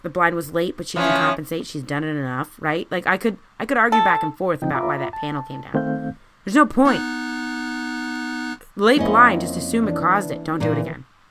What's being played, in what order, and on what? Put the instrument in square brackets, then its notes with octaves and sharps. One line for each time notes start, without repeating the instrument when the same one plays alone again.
[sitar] E3 F3 [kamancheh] C#4 C#5
[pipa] A4
[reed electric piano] D3 F3 C4 D#4 G5
F4 E5 A#5 B5 D6
A5
D#3 A3 C4 F5 G6
[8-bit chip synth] B3 D#4 F#6
[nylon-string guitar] F2 C#4 D#5 [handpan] A#3 C4 E4
[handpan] E3 D4
[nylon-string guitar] A#2 D4 A#4 [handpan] D#3 E3